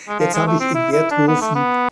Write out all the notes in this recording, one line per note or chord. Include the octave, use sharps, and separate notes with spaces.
G#3
F3
G#3
A3
C4
E4
E4
D4
B3
A3
B3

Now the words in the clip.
Jetzt habe ich in Werthofen